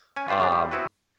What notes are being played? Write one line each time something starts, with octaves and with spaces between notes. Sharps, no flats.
C#4 G#5
F4 B4 C5 D5 E5
C#3 F#3 D4
G3
B3 C4 E4 F#4 B4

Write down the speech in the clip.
Um,